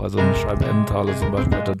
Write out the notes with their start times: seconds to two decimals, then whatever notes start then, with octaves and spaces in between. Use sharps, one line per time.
0.17 C3 G#3 A#4
0.62 C3 G#3
1.07 C3 D#3 G#3 G#4
1.22 A#4
1.37 C4
1.52 A#2 G#3 D#4